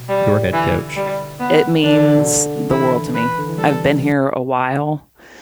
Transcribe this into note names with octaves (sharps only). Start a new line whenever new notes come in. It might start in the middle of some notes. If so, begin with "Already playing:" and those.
Already playing: B2
G3
D3 E3
G3
B3
E3 D4
D3
D3
B2
D3
E3 E4
B4
D3
E3
G3 A4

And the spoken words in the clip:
your head coach? It means the world to me. I've been here a while,